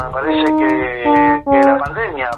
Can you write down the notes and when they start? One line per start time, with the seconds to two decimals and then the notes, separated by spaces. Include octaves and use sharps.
0.25 D#4
1.05 D4
1.47 C#4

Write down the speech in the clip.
me parece que, que la pandemia,